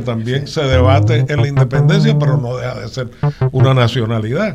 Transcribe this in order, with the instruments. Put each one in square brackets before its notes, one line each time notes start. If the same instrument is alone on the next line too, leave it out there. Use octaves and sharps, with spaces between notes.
[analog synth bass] F2
G2
G#2
A#2
C3
A#2
C3
D3
D#3
D3
D3
C3
A#2